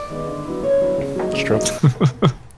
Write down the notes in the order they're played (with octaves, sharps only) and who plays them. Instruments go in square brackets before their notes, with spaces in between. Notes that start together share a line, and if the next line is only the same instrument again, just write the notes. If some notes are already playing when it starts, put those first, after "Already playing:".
Already playing: [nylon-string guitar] D5
[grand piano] D#3 G#3 B3
D3
F#3 B3 E4
[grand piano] D3 [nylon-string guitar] C#5
[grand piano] F#3 B3 E4
C#3
F#3 A#3 D#4
[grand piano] C#3 [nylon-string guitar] D#5
[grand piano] F#3 A#3 D#4